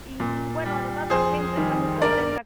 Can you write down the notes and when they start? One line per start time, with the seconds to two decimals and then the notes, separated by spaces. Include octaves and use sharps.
0.20 A#2
0.66 G3
1.10 F2 G#4 C5
1.56 D#3 G3
2.02 G2 A#4 D5